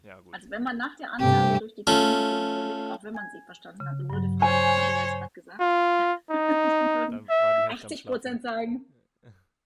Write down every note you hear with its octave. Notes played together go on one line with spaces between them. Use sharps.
G2 C3 A3 G4
A3 C#4 F4
G#5 G#6
C#3
G2 F#3
C5 C#5 G#5
F4
D#4
E5